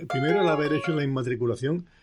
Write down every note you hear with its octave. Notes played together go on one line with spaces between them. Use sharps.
F5
G#4
C#5
C#5
F5